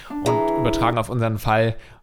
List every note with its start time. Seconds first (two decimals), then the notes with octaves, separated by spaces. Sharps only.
0.10 D4
0.26 E3 G#4 A#5